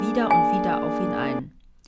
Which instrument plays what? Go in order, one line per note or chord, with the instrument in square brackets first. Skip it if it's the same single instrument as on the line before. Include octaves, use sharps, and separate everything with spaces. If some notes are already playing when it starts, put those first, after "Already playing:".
Already playing: [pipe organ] A#3 D4 G#4 D5
[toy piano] G#5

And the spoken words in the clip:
wieder und wieder auf ihn ein.